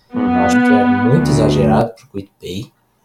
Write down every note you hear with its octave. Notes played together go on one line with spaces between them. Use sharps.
B3
D2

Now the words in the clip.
Uhum. Acho que é muito exagerado pro Quit Pay.